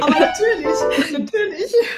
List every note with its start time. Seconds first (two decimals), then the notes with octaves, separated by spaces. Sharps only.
0.16 G5
0.20 F#5
0.64 A4 C5
0.80 B4 D5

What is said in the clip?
Aber natürlich, natürlich.